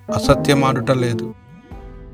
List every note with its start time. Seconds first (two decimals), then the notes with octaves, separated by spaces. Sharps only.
0.08 A3 D#5
0.23 C4
0.31 D#5
0.38 D#2
0.52 A#3 C#5
0.67 A2
0.82 A2
0.97 F3
1.11 A3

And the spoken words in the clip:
అసత్యమాడుట లేదు.